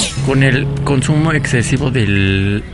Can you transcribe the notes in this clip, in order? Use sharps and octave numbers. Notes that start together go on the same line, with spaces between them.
F2 A2 C#3